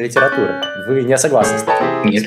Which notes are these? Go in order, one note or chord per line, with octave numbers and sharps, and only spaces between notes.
C#6 D6 F#6 G6 A6
C#4
D5 F#7
A2 G#4 C#5 G6
A4 B4 C#5 D#5 G5 A5
C3 C4 E4 G4 G#4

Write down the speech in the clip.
литература. Вы не согласны с таким? Нет,